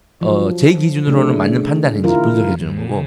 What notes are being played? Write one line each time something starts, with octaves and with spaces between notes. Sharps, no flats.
F3 F#3
C#3 A3 D4
D#3 E4 F4 A#4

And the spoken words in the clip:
어, 제 기준으로는 맞는 판단인지 분석해 주는 거고 음.